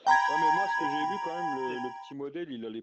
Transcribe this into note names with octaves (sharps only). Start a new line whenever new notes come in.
G5 A#5 B5 G#6